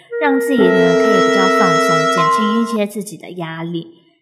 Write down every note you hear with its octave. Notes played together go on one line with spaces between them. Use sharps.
A#4
C4 A4 E5
C6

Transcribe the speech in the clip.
让自己呢可以比较放松，减轻一些自己的压力。